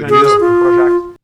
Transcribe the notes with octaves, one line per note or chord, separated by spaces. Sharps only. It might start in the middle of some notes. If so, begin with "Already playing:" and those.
G#4
G#4
F4